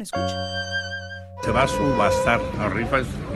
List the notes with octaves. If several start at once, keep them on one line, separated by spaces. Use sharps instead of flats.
F#2 C#5 F5 G6
B4 C5